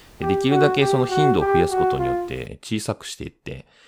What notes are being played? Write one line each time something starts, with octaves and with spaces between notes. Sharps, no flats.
G4
F#4
G4
F#4
G4
F#4
F4